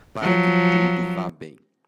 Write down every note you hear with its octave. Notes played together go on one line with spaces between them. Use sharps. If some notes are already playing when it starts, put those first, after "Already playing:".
F3 F#3